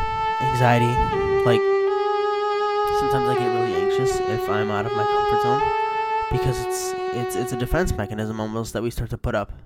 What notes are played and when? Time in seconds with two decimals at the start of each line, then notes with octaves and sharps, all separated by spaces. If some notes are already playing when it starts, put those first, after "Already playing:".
Already playing: A4
1.13 G4
1.88 G#4
3.36 F#4
3.74 G4
4.10 F#4
4.48 G4
4.86 G#4
5.60 A4
6.34 F#4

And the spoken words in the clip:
anxiety, like sometimes I get really anxious if I'm out of my comfort zone because it's it's it's a defense mechanism almost that we start to put up.